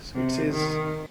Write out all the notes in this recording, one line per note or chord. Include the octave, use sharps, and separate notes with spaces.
C3
D#3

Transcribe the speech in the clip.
So it says,